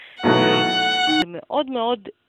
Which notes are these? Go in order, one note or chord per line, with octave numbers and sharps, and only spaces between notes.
B1 B2 F#3 A3 E4 F#5
D#3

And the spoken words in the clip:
אה, זה מאוד מאוד